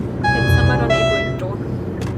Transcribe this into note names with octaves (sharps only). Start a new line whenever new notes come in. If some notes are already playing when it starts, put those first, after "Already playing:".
C2 G#5
E5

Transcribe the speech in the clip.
Jetzt sind wir dann eh bald da.